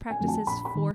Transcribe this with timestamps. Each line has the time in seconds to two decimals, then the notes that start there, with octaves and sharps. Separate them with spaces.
0.11 G#5
0.19 F2 D3 F#3 A3
0.28 A5
0.47 A#1 B5
0.65 B5
0.75 D#3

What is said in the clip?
practices for